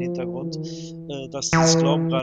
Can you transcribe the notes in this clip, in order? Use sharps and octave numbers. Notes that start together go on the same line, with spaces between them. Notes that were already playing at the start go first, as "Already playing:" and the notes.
Already playing: F3
E3
D#3
E3
E3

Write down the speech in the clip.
Hintergrund, dass dieses Glauben gar